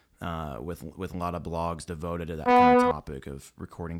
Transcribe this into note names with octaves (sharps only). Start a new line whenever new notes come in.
B3